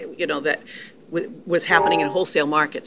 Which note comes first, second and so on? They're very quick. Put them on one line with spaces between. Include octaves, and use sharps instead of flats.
G#4 D5 G4 A#5 G#5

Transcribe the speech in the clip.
you know, that was happening in wholesale market.